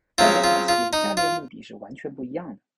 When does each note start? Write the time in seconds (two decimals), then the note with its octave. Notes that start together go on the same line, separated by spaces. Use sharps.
0.18 C#3 F#3 C4 F4
0.44 F4
0.68 F4
0.93 D#4
1.17 F4